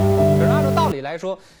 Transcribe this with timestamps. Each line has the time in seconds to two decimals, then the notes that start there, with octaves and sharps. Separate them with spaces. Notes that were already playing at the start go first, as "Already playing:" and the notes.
Already playing: G2 E5
0.17 D3 E5